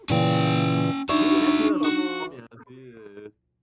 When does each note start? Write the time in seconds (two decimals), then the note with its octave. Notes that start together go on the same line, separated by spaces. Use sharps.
0.10 A#2 C#3 E3 C#4 G5
1.09 D4 D#4 F#4 D5 E5 C#6
1.84 F#4